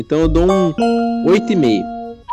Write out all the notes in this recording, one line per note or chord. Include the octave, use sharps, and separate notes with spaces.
G1
D5 G5 C#6
A#3 A#4 F5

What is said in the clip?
Então eu dou um 8,5.